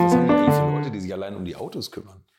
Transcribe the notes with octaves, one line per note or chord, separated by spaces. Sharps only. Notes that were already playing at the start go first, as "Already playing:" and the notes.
Already playing: F3
B3
D4
D3